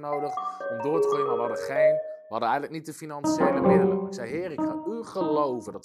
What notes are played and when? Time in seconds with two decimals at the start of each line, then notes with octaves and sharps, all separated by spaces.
0.12 F#5
0.37 D6
0.60 C#5
0.80 A#5
0.94 G#4
1.12 D6
1.26 A#4
1.44 C#5
1.76 D#5
3.24 D#4
3.40 C4 F4 G#4 A#4 C5 C#5
3.64 F#3 G3 G4 C5
4.58 D#4
5.21 D#4